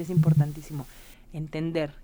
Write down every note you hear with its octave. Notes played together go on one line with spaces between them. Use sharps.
D#3
D#3
D3